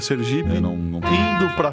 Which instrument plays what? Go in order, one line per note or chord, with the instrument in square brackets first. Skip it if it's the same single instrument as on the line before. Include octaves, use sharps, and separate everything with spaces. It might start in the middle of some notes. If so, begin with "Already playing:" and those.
Already playing: [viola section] G#4
[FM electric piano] F2 F3 G#3
[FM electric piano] F2 F3 G#3 [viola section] F4